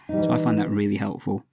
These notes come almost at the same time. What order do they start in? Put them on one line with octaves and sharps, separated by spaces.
D#4 G3 E3